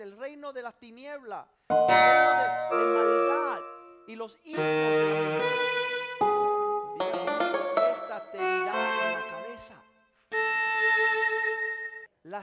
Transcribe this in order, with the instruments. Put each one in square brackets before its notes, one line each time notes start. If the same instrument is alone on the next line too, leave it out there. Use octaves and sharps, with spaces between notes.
[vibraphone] D#5 [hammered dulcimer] F#5 C6
[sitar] A#2
[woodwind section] F4 A#4 C#5 D#5 D6 E6
[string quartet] D#3
B4
[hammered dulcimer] G#4
[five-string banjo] F#3
F3
D4
F4
C#5
E5
[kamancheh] F#4
A3 C5
[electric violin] A4 [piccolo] A#6